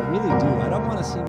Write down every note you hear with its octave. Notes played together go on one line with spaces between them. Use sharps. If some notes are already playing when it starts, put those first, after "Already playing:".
Already playing: C2 C3 G3 A#3 A#4
E1 D2 C3 G3 A#3 A#4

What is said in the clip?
really do. I don't want to seem